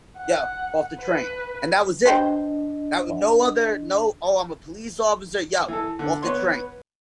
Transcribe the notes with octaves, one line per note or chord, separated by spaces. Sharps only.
F#5
B4
D4 B4 C5 D#5 G5
E3 A4
D3
B3 B4 C#5 C6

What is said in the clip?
yo, off the train, and that was it. That was Wow. no other, no. Oh, I'm a police officer, yo, off the train,